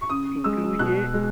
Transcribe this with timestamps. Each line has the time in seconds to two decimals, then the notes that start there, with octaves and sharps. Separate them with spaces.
0.01 C#6
0.09 C#3 D#6
0.44 G#3 E6
0.79 B2 F#6
1.14 G#3